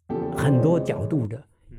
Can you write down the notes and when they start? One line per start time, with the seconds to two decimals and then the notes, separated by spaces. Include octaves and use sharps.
0.09 E2 C#3 F3 G4 A4
0.22 G4 A4
0.34 G4 A4
0.47 C5 D5
0.58 C3 E3 G#3 C#5 D#5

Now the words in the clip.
很多角度的。